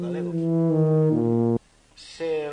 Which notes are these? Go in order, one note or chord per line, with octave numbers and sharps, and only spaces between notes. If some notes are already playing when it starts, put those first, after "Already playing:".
Already playing: F3
E3
D#3
A#2